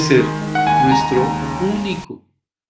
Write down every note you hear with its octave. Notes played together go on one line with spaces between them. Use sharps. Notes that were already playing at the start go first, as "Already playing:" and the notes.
Already playing: D#3 C6
G#3
D#3
F#5
D#2 G#5
G#5
G#3 A#5
D#2
C#3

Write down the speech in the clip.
ser nuestro único,